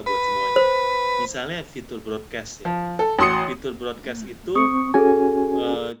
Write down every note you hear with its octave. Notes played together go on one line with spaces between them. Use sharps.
B4
C5
F3
A4
A1 F#4 C6 D#6 C#7
C4 C#6 D#6 C#7
C#4 F#4 G#4 A4 G#5